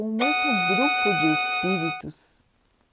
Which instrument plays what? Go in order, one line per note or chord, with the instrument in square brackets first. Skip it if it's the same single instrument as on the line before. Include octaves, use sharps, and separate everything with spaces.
[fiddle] F#5 D#6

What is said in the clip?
o mesmo grupo de espíritos,